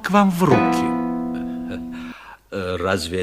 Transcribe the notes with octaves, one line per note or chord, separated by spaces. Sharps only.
F3 B3 E4 B4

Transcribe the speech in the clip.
к вам в руки. Разве